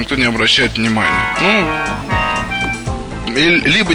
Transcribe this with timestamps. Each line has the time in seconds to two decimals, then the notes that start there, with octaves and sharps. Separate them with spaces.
1.01 A#4 C#5 F#5 B5 C#6 D#6
1.34 D4 G4 A#4 C#5 E5
1.66 F#4 A#4 C#5 D#5 G5
2.09 G3 B3 C5 C#5 D#5 A#5
2.49 G5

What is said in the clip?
никто не обращает внимания. Ну, либо